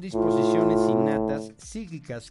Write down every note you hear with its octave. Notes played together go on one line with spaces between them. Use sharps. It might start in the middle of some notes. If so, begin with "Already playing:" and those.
A2 F4